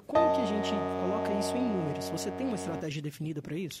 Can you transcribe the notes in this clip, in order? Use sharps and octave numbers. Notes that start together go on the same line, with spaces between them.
F#2 D#5 A5